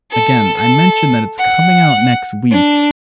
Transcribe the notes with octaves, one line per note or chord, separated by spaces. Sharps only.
A4
A4
F#5
D4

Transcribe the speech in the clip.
again, I mentioned that it's coming out next week